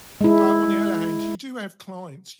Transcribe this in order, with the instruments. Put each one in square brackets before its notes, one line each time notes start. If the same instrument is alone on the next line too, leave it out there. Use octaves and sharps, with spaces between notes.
[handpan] G#3 E4